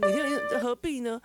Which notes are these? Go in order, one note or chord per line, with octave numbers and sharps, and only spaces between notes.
D5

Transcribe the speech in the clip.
你听，何必呢？